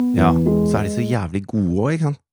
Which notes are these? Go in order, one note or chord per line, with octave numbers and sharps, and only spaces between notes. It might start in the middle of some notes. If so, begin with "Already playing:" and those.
Already playing: B3
E2
G#3
G#3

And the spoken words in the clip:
Ja. Og så er de så jævlig gode òg, ikke sant.